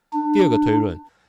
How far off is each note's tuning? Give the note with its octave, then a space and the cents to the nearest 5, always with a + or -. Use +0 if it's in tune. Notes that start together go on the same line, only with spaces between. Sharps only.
D4 +30